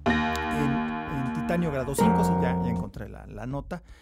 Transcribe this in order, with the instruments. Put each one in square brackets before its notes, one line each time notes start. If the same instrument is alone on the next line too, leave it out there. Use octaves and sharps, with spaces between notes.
[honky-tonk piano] D#2 A#6
[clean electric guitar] F2 G#2 A#4